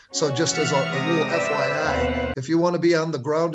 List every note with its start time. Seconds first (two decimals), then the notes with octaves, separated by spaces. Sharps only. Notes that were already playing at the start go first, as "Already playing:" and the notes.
0.11 C#4 F#4
0.52 E3 E5 F#5 F6 A6 C#7
0.88 C3 G#3 D6 D#6 A#6
1.31 B4 C5 D5 E5 G5 E6
1.82 D#2 B2 C4 B4 F5 F#5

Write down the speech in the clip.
So just as a, a little FYI, if you want to be on the ground